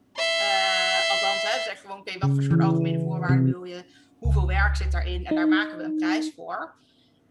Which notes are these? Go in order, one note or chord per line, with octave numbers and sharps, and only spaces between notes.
E5 C6
C#3
E3
C3
C#2
D#4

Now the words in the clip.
Uh, althans, hè, we zeggen gewoon, oké, wat voor soort algemene voorwaarden wil je? Hoeveel werk zit daarin? En daar maken we een prijs voor.